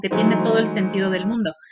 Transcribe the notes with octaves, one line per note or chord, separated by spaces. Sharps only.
E3 F#3 G#3 A3 D#4 C5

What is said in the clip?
que tiene todo el sentido del mundo,